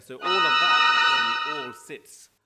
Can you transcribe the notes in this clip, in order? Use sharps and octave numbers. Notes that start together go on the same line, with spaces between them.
A#5 D#6 E6 F#6 A#6